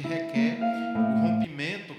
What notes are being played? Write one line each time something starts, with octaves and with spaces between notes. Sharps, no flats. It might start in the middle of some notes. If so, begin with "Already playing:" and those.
E4
A#3
F5
A2